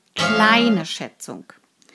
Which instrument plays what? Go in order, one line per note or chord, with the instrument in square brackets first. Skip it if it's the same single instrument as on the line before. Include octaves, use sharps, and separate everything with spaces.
[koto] F3 C#4 E5 [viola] G#3 F5